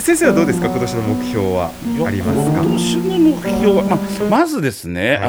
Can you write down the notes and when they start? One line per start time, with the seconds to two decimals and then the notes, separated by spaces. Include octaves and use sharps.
0.24 G3 B3
0.36 F#3
0.50 F3
0.62 F#3 B3
1.04 B3
1.84 A#3
2.25 C#3 A3
2.37 D3
2.47 D#3
2.56 E3
2.65 F3 A#3
3.45 G3 A#3
3.52 F#3
3.60 G3
3.85 G#3
4.20 G#3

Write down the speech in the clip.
先生はどうですか？今年の目標は。ありますか今年の目標は、まあ、まずですね、はい。